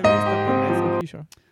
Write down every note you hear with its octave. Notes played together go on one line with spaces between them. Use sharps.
G#2 D#5
G4
C4
F3